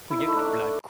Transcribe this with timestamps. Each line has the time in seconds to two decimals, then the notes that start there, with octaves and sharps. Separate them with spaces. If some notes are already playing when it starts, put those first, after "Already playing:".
0.10 E4
0.19 D#4
0.28 A3
0.37 D4